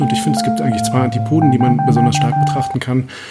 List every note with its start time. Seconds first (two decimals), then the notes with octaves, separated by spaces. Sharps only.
0.01 A3 G5
0.25 A3
0.37 F5
0.48 A3
0.71 A2 F5
0.96 A2
1.19 A2
1.42 A3 G5
1.61 G5
1.66 D3
1.79 G5
1.89 D3
1.96 G5
2.13 D3 G5
2.32 D3 G5